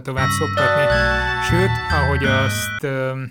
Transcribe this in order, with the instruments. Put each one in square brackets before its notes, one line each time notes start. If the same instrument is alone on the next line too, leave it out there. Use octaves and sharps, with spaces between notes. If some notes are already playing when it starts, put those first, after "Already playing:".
[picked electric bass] G2 C#3 [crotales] C#6 E6 B6 [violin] A#6
[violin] F#4 A5 [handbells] D5 D#6 F#6
[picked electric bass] B1 A3 [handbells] F#6 G#6
[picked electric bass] D#2 A#2 D#3 [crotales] B6
[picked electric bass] E2 [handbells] G6
[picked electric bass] G#2 G#3 A#3 [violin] D#5 [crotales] F#6 D7 G7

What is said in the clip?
tovább szoptatni, sőt, ahogy azt